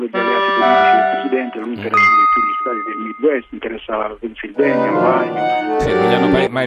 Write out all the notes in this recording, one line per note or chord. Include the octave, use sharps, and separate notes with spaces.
G3
E5 F#5
D#6 C7
C#3 G3 D#4 B4
A#2 D#3 F3 F#3 D4 F4
D5
D#4 F#5
A3
F#3 D4 G4 A#4 D5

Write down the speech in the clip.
degli alleati politici del Presidente, non interessano mm. di più gli stati del Midwest, interessa la Pennsylvania, l'Ohio. Sì, non gli hanno mai,